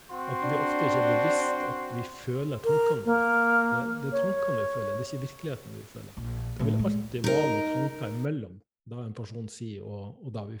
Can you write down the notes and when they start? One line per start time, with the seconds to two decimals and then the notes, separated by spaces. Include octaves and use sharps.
0.11 C4 F#4 C6
0.42 D4
2.65 A#4
3.06 A#3
4.12 C#5
6.17 A#1
6.59 A2 F#3
6.79 G#3
7.24 D#4 A#4